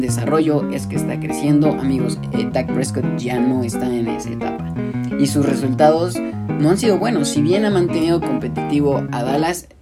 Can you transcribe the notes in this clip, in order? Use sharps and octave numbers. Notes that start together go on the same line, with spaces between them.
A#2
G#3 D#4
C#3
G3 C#4
G2
D#3 G3 A#3 D#4
D#3
A#3 D#4 G4
D#3
G3 A#3 D#4 G4
E2
D#3 G3
C#2
B2 G#3 B3
E2
D#3 G3 B3
G#2
E3 G#3 B3 D#4
C#2
B2 A#3 C#4 G#4
G#2
G3 B3 G4
B2
A#3 D#4 G#4
A#2
A#3 E4 G4
E2
B2 G#3
B2
G#3 C#4
G#2
G3 A#3 E4
A#2
A#3 E4
A#2
A#3 C#4 E4
G#2
D#3 G#3 B3 G4
E2
B2 G3 C#4 G#4
D#3
A#3 C#4
A#2
A#3 C#4
C#2
B2 G#3 D#4
D#2
D#3 G#3 D#4 G#4
D#2
D#3 A#3 D#4 G4
E2
C#3 G#3
C#3
E3 A#3 C#4 G#4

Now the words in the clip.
desarrollo, es que está creciendo. Amigos, eh, Dak Prescott ya no está en esa etapa. Y sus resultados no han sido buenos. Si bien ha mantenido competitivo a Dallas,